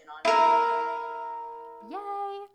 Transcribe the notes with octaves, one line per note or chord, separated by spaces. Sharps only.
E4 A#4